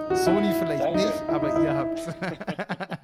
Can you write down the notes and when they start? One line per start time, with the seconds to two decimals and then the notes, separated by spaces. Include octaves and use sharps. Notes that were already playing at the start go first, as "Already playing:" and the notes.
Already playing: D#4
0.10 F#4
0.27 E4
0.94 D#4
1.29 E4
1.42 D#4
1.56 E4